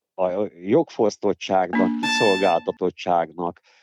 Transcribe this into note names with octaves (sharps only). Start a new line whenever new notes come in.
A#3 D4
A5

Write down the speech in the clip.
a jogfosztottságnak, kiszolgáltatottságnak,